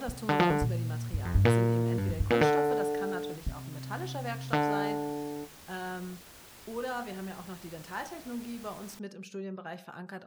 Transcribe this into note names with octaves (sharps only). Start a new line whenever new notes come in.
C3
D3
F3
D3
A#2
G2
F2
G2
A#2
G2
F2
G2
A#2
D3
C3
D3